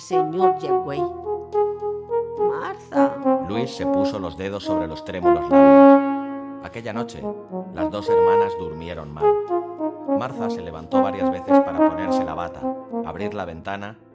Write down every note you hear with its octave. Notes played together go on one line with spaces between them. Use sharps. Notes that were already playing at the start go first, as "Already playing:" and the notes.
F#4
F#4
F#4
F4
G#4
G#4
G#4
A#4
G#4
C#4
C4
A#3
C#4
D#4
F4
C#4
A#3
G#3
F#3
D#4
A#4
G#4
F4
D#4
C#4
A#3
C4
C4
C#4
D#4
C4
C4
A#3
G#3